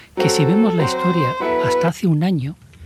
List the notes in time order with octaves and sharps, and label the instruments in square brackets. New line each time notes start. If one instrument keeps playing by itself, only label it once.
[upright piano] F#3 C4 F#4 [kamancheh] A4
[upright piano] F#3 C4 F#4 [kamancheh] C5
[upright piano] F#3 B3 E4 A4 E5 [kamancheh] B4